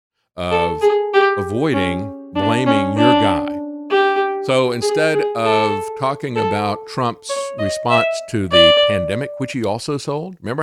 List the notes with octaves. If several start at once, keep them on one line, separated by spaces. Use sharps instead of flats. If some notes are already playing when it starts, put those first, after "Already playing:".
A4
G#4
G4
C#4
D4
C#4
D4
G4
G#4
G#4
A4
A4
C#5
D#5
E5
D5